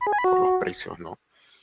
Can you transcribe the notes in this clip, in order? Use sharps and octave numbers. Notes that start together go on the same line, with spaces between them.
B5
G#4
G#5
B5
F#4